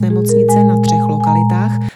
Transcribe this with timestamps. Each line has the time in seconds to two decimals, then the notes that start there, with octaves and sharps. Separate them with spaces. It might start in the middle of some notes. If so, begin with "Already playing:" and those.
Already playing: A#2 G#3
0.10 G#4
0.29 A#4
0.49 A#2 G#3 G#5
0.88 G#5
1.20 G#5
1.25 A#2 G#3 A#5